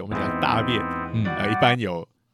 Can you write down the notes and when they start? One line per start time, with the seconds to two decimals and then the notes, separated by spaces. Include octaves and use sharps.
0.11 E2 G#2 B3 C4
1.25 G3 F#4 D5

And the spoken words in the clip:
我们讲大便，嗯，呃，一般有